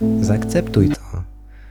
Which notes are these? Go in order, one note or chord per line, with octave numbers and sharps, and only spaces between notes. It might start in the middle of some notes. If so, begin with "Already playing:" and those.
Already playing: A2 A3 C4
D3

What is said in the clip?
Zaakceptuj to.